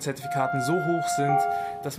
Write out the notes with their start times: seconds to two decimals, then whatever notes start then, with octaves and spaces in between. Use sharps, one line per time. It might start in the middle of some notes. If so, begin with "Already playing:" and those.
0.24 F5
1.29 G#4 G5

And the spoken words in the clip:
Zertifikaten so hoch sind, dass